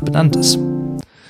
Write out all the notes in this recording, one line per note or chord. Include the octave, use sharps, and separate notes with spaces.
D3
F3 C4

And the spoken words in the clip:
benannt ist.